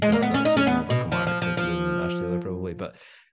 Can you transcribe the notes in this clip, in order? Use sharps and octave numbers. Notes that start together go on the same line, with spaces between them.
G#3
A#3
B3
C#4
D#4
C#4
B3
B2
F3
F3
F3
F3